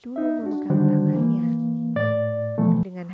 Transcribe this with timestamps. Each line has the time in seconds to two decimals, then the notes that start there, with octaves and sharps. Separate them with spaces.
0.16 D#4 E5
0.43 D4 F#4
0.70 D3 D#3 G3 D4 F#4 C5
1.14 E3 A#3
1.96 A2 D5 A6
2.58 B2 E3 F3 A3